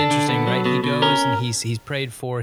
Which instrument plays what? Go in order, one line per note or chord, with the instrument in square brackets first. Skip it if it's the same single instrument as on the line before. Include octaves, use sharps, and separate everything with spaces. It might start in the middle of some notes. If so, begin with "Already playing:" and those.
Already playing: [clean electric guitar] D4 A4
D3
B3
F#3
B2
B2
C#4 A#4